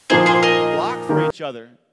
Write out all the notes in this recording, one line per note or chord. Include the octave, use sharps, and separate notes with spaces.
A#2 F3 A#3 D#4 G#4 C5
G#4 C5
A#4 D#5
D#3 A#3 D#4 A#4